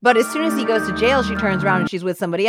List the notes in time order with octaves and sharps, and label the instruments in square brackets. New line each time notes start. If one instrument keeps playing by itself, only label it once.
[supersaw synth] A3 D#4 G4 D5 [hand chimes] D6 F6
[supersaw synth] D#2 D#3 G3 [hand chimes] D#6 G6
[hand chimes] D#6 G6
[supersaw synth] D3 A3 D4 [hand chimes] F6 A6
[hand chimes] F6 A6
F6 A6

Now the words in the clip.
But as soon as he goes to jail, she turns around and she's with somebody